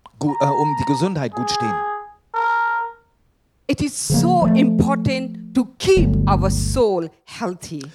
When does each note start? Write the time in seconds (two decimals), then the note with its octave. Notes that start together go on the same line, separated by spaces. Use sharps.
0.29 A#5
1.34 G#4
2.35 A#4
4.10 C#3 F3 A#3
4.42 F3 A3
5.97 G1 D2 F#3